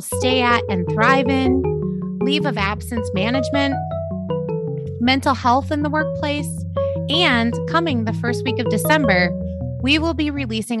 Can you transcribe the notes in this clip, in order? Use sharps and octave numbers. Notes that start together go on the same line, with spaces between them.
F#2 B4
G#4
F#2 A4
F#2 B4
F#2 A4
D#3 A4
C#5
F#3 B4
F#2 A4
E2 F#4
D#3 G#4
F#3
F#3
F#3 G#4
D#3
E2
E2
F#2 B4
D#3 C#5
F#2 D#5
F#2 E5
D#3 F#5
F#2 E5
F#3
D#3 B4
E3 A4
C#3
F#2
F#2
F#2
F#2
F#2
E3
E3 C#5
F#2
E3
F#2
F#2 C#5
E3
E3 C#5
F#2
E3 B4
E3
G#2
E3
G#2 G#4
G#2 A4
E3 B4
E3 D#5
E2 C#5
F#3
E2
B2
E2
E2
E2
B2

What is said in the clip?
stay at and thrive in, leave of absence management, mental health in the workplace, and coming the first week of December, we will be releasing